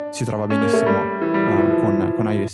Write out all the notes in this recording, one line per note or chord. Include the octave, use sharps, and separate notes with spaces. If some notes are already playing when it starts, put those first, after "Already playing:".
Already playing: D4
C#4
A#3
A3
G3
E3
G3
F3
E3
F3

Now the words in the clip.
si trova benissimo eh, con, con, iOS